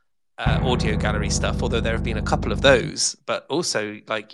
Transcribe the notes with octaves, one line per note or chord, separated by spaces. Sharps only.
G1 D#2 C3 E3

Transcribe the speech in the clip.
uh, audio gallery stuff, although there have been a couple of those, but also like